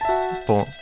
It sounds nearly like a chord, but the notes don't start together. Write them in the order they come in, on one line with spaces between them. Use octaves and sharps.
A5 E5 F#4